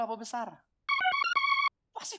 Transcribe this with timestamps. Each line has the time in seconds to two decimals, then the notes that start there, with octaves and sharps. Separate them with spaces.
0.89 C#6
1.01 F#5
1.12 C#6
1.24 F6
1.36 C#6